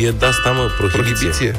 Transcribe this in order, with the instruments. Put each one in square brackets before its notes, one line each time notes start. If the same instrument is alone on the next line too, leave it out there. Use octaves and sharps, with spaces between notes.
[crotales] D6 D#6 F#6 A6 E7 F#7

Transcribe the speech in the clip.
E de asta, mă, prohibiție. Prohibiție.